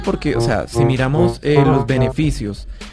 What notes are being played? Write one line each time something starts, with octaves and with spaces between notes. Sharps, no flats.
A#2
A#2
A#2
C#3
D#3
C#3
C3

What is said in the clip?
Porque, o sea, si miramos eh, los beneficios